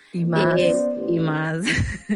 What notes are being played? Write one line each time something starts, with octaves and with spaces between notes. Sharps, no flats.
F2 A#3
B3 C#4 C5 D5
A1